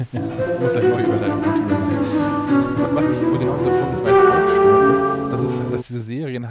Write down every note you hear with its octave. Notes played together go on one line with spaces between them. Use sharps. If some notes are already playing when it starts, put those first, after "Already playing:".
A1
C5
F3
B4
G#2
F#4
A1 F4
D4
A1
D#4
E4
G#2
D4
E2 C#4
D#4
E2 D4
B2 C#4
E2 D4
D#4
B2
E4
E2
F#4
F4
D#2 F#4
F#3
G4
A3 F#4
G4
A3 G4
C#3
A3
B2
B2